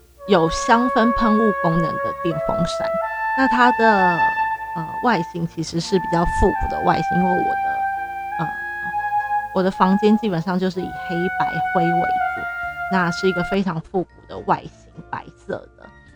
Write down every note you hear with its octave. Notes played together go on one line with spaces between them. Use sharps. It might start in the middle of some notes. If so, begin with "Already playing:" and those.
C#5
E5
E5
A5
A5
A5
G5
G5
G#5
G#5
F#5
F5
F5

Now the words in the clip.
有香氛喷雾功能的电风扇，那它的呃外形其实是比较复古的外形，因为我的呃。我的房间基本上就是以黑白灰为主，那是一个非常复古的外形，白色的。